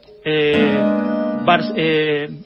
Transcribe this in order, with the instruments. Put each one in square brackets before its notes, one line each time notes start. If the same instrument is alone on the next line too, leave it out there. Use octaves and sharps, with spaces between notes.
[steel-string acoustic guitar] G#3 A#3 B3 D4 D#5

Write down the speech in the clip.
eh, eh,